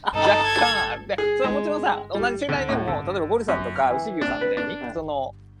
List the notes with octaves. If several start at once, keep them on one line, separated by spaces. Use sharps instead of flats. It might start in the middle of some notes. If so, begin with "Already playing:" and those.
D#4 A4
G#6
G#4
G#3
G3
D3
A2
D3
F#2
F6
E3
D4
B4
D4